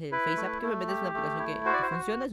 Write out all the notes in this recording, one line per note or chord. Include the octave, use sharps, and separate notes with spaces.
E4 B4
A3
A3
G4
A3
E4
F#4 C5
D5
C5
F#4